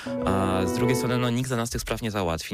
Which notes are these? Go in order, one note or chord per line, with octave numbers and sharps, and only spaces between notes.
B2 C#5
B4
B3 F#4
E4
B3 F#4
F#4
B2 B4
A4
B3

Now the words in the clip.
A z drugiej strony, no nikt za nas tych spraw nie załatwi.